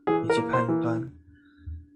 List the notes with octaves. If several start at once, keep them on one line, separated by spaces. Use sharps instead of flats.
E3 G#4
A#4
A#3
C5
E3